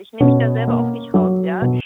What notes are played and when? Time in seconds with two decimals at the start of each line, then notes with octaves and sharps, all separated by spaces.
0.20 B2 C#4
0.68 A#3
1.14 F#3
1.62 B2